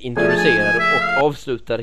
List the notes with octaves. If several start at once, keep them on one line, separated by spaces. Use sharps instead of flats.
F3 A3 D4 G#4 G#5
A5
G#5
G#5
E5
F5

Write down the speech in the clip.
introducerade och avslutade